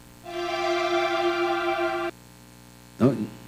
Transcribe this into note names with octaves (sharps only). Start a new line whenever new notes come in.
F4 E5 F5 G5 D6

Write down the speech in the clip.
¿No?